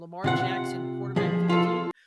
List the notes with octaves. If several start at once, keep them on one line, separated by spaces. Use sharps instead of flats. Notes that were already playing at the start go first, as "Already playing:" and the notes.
C3 F4 F#5
F3 G#4
F4 A4